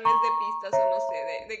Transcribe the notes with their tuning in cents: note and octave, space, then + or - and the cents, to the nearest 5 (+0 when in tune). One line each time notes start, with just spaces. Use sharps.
A#5 +10 C#6 -15
C#5 -30 E5 +15 A#5 +0